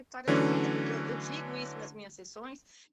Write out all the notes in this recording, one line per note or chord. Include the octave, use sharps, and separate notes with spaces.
D3 E3 F#3 A3 C#4 D4